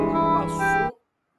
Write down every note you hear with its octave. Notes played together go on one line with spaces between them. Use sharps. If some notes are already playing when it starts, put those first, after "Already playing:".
Already playing: G2 E3 G#3
E4
G4